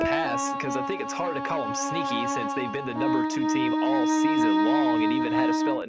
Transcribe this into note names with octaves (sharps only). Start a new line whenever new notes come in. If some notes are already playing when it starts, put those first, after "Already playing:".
Already playing: E4
C#4
C#4
C#4
D#4
D#4
D#4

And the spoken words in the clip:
pass because I think it's hard to call them sneaky since they've been the number two team all season long and even had a spell at